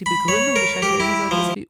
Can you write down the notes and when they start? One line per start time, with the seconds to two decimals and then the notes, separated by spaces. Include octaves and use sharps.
0.06 B5
0.28 C#5
0.56 A#4
0.82 G4
1.00 E4
1.31 F3